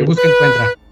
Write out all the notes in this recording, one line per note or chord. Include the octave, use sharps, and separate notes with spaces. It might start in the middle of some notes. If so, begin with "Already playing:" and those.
B4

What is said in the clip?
que busca encuentra.